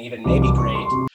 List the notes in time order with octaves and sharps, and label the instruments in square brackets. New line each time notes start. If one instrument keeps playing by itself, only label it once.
[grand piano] C2 C3 E3 D6
D6
C#6
C6
C3